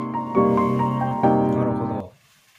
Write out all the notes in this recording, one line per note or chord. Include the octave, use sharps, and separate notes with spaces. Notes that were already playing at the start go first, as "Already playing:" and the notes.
Already playing: C3 A#3 D#4 C6 C#6
A#5
C3 G3 A#3 D#4 C#6
C6
A#5
G5
C3 G3 A#3 D#4 G5